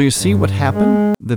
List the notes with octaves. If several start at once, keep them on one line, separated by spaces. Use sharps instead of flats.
G2
G#3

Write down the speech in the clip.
you see what happened? The